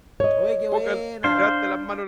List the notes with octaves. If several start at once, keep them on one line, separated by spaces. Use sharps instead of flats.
C#5 D#5
D4 C5 F5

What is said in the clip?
Oye, qué Pongan- buena. Levanten las manos